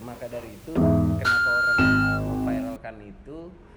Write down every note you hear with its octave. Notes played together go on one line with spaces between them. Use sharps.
E2 G#2 E5
F6 F#6
G#1 E7